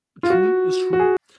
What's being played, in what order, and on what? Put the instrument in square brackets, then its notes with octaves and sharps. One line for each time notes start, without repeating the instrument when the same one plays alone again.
[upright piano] F4
F#4
F#4
G#4